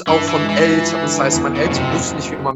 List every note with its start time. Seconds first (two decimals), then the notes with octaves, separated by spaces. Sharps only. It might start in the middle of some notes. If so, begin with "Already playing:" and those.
0.07 G2 E3
0.28 E3
0.39 G#3
0.49 E3
0.70 F3
1.02 D3
1.33 E2
1.55 C#3
1.66 F#1
1.71 C#3
1.75 C3
1.91 A#2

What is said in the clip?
auch von Eltern. Das heißt, meine Eltern wussten nicht, wie man